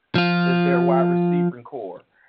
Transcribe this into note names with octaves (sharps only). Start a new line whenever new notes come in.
F3 F4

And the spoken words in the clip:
is their wide receiver core.